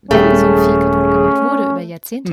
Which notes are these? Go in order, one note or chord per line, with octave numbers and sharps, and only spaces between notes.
D#1 G3 A3 C#4 G#4